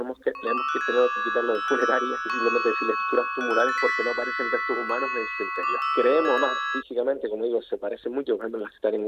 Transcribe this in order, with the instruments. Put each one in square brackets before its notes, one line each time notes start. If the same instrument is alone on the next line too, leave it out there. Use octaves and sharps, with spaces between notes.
[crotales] C#6
D6
E6
F#6
G#6
E6
F#6
E6
C#6
F#6
E6
F#6
A6
B6
C#6
D6
E6
G#6
G#6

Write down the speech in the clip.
hemos que, le hemos tener que quitarlo de funerarias y simplemente decirle estructuras tumulares porque no aparecen restos humanos en su interior. Creemos más físicamente, como digo, se parecen mucho, por ejemplo, en las que están en